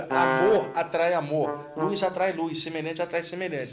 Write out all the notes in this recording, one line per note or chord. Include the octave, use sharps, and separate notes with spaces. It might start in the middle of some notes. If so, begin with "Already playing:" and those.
C3
D3
D#3